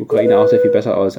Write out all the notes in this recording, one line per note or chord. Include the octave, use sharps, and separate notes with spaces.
A4
D#5
B4